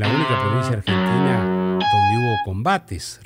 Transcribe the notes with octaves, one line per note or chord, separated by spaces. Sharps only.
C3
F#2
G#5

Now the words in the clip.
la única provincia argentina donde hubo combates